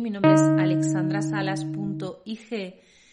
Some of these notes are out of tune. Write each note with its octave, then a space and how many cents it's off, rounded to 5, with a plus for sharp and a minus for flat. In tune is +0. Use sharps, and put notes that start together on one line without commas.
D3 +5 D#4 +20